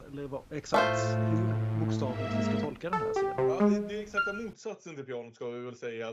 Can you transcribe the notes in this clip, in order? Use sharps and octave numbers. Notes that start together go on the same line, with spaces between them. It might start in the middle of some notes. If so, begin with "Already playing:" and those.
A2 A3 F4 C5
G#2 A#3 E5
A4
G4
C3
G#3
F6